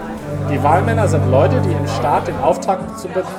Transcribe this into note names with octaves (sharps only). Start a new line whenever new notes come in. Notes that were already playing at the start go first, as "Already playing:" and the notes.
G2 D3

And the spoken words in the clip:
Die Wahlmänner sind Leute, die im Staat den Auftrag zu be